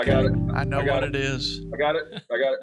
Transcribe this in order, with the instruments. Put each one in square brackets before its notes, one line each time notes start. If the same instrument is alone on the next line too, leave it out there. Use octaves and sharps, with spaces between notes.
[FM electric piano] G1 G2 A#2 E3 D4 G4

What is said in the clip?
I got it. I know I what it. it is. I got it. I got it.